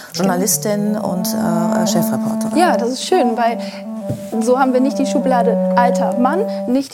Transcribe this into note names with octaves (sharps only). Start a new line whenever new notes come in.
E3
F#3
D3
E3
F#3
A3
G3
A3
G3
A3
A3
G3
B3
A3
G3
G3
A3
G3
G3
B3
A3
G3
A3
G3
F#3
G3